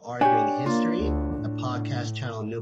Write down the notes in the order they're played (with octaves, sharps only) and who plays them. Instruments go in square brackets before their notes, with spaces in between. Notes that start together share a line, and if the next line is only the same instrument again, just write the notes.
[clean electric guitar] D4 C#5 [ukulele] G4 G#5
[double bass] A#3 [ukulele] F4
[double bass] D2
A2